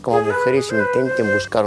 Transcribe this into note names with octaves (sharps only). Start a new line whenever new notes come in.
G#4
G#4
B4
G#4
C5
B4
C5
C5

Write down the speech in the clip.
como mujeres intenten buscar